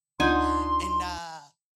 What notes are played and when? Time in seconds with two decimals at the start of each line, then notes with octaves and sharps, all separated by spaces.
0.20 D2 D4 D#4 F4 G#5 C6 G6